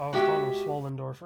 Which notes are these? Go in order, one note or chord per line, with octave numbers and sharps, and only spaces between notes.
G#3 F#4 G4 E5